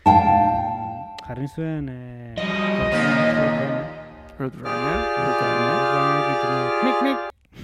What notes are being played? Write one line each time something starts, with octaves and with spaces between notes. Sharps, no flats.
F5 G5 A5
F3 G3 D#5
D#2 A#2 F3 D#4
F4 G4 G#4 D5 D6 F6